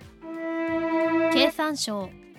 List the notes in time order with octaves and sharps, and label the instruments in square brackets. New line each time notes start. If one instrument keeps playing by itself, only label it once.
[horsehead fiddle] E4